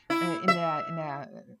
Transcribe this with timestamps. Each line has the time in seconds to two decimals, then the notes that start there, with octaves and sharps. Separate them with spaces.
0.10 E4
0.48 E5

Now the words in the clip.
äh, in der, in der